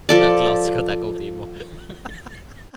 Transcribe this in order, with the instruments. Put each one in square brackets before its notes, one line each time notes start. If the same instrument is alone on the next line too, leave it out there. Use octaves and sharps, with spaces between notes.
[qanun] F3 A4 D5